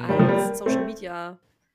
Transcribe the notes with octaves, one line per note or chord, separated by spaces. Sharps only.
D#3 G3
F3 A3
G3 A#3
A3 C4